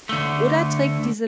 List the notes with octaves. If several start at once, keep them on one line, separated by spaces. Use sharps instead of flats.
D3 A3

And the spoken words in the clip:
Oder trägt diese